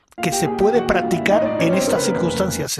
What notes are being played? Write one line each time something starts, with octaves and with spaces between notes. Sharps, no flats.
A#2 F4 F5
G4 G5
A#2 G#4 G#5
G4 G5
D#3 F#4 F#5
F4 F5
G2
E4 E5
A2 D#4 D#5
D4 D5
F#3 C#4 C#5
C4 C5
C#3 A#4
B4
A#3 A#4
F1